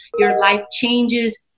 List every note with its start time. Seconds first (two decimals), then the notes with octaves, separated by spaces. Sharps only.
0.14 A#4
0.22 F#5
0.30 D#5